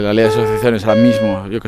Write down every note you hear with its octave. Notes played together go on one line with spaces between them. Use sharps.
A4
C#5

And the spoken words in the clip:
la ley de asociaciones ahora mismo, yo que